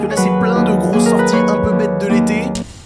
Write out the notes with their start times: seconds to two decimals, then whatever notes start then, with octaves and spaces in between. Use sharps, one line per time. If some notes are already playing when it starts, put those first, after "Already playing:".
Already playing: D#2 G#4
0.11 C#5
0.17 F#3 B4
0.56 D#2
0.93 D#2 G#4
1.06 A#4
1.19 B4
1.32 D#2 C#5
1.71 D#2
2.09 D#2